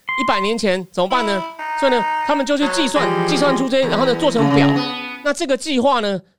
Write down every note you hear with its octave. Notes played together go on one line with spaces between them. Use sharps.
C6
E4
D#4
F#3
E3 F3 G3 G#3
E2
C#3
C#3
B3